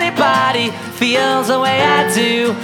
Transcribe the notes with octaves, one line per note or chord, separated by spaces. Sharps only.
E5 A#5
G#4
F#3 A4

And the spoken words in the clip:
feels the way I do